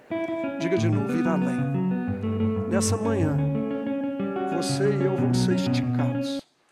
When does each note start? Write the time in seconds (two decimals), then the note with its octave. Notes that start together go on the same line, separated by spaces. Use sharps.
0.11 E4
0.28 E4
0.44 C#4
0.61 E4
0.77 A2
0.93 G3
1.09 B3
1.25 F#3
1.42 B3
1.58 C#3
1.74 F#3
1.91 B3
2.08 G2
2.23 A3
2.40 A3
2.56 G2
2.73 A3
2.89 G2
3.05 C#4
3.22 D2
3.39 C#4
3.55 A3
3.71 C#4
3.87 C#4
4.04 C#4
4.20 G3
4.36 F#4
4.52 C#4
4.69 C#3
4.85 G3
5.01 C#4
5.18 B2
5.34 F#3
5.51 C#4
5.66 B2
5.83 B2
5.99 C#4
6.15 C#4